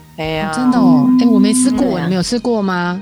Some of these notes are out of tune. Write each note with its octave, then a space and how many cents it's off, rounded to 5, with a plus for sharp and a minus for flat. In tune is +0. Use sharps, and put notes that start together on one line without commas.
B3 +45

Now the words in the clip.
哎呀，真的哦，哎，我没吃过，你没有吃过吗？